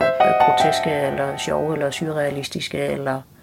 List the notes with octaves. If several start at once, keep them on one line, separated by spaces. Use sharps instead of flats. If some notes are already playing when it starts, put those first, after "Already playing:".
C5 E5
D#5 F#5
F#5 A5
E5 G5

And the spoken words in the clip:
øh, groteske, eller sjove, eller surrealistiske, eller